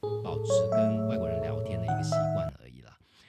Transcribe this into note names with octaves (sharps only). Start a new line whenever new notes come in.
A2 G#4
A2 A4
F#3 C#5
A3 E5
A2
A2
A2
A2
D#3 F#5
D#3 E5